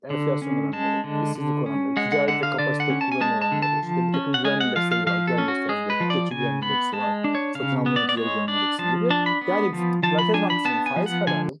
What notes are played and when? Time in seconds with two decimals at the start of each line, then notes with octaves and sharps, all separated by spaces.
0.10 D3
0.42 C#4
0.73 G#3 A5
1.04 D3
1.35 D3
1.66 C#4
1.97 G#3 F#5
2.12 F#5
2.28 D3 F#5
2.43 F5
2.58 D3 D5
2.80 F#5
2.90 C#4
3.01 A5
3.12 G#5
3.21 G#3 A5
3.42 A5
3.52 D3
3.62 A5
3.83 F3
4.14 C#4
4.34 F#5
4.45 G#3 G#5
4.61 F#5
4.76 F3 F5
4.92 F5
5.07 F3 F5
5.27 A4
5.38 C#4
5.48 F#4
5.69 G#3 G#4
5.90 B4
6.00 F3
6.10 D5
6.31 C#3 G#5
6.62 B3 B5
6.93 G#3 A5
7.24 D4
7.35 C#5
7.55 C#3 F5
7.86 B3
7.96 D5
8.09 D5
8.17 G#3 C#5
8.48 D4 D5
8.79 F3 A5
9.10 D4 A5
9.26 B5
9.41 B3
9.73 F3
10.03 F3 A5
10.19 B5
10.34 D4 G#5
10.50 B5
10.65 B3 A5
10.86 G#5
10.96 F3
11.06 F#5
11.27 D3 G#5